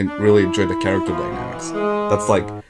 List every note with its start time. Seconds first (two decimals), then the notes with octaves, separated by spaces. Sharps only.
0.06 D4
0.26 E4
1.06 F3
1.30 B2
1.51 E3
1.74 G#3
2.18 G#2